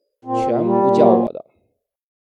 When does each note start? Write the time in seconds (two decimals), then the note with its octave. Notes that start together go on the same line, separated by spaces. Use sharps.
0.25 A#2 C4
0.43 A#2
0.64 G3
0.82 A#2
1.00 F#3 A#3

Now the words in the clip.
全不叫我的。